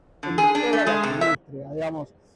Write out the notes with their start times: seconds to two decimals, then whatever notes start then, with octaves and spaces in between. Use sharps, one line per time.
0.23 D3
0.38 G#4
0.55 D4
0.73 A3
0.87 G#3
1.03 C3
1.21 E5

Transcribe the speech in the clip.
en todas las industrias, digamos.